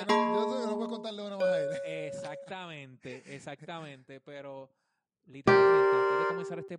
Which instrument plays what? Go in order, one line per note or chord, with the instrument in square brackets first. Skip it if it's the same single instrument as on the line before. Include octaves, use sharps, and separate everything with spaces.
[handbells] A#3 G#4 D#5 A5 B5
C#5
[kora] G4 [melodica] A#4 C5 D5